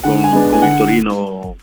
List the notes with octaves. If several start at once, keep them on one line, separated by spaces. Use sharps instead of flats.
D3 F#5
G#5
G#3 B3 D4
G#5
D3 F#5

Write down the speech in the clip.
con, con il Torino